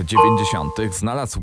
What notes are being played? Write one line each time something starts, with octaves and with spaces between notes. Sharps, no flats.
A#4 A5 C6 C#6